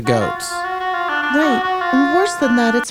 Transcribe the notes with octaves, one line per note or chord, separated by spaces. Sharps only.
F#4
F4
F4
F#4
F#4
F4
D4
D4
F#4
F#4
F4
D4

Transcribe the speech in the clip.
goats. right. And worse than that, it's